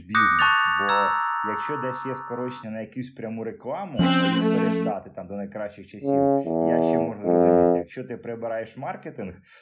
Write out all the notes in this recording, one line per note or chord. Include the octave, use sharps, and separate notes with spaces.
D6 D#6 F#6 G6 A#6 C#7
A5 C#6 F#6 G6 A6 F7
A#5 E6 G#6
F3 C4 C#4 F#6
A3
C#3
E2
F2